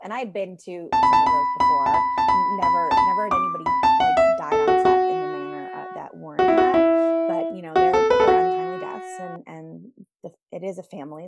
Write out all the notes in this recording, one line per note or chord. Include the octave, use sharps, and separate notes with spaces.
A5
B5
A5
B5
B5
A5
B5
A5
B5
B5
A5
B5
D6
B5
A5
F#5
E5
A4
F#4
F#4
F#4
E4
F#4
E4
F#4
A4
B4
A4
F#4